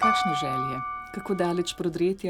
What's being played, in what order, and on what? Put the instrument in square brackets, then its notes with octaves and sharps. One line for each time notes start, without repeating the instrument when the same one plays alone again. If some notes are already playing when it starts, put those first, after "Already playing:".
[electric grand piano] F#5 D6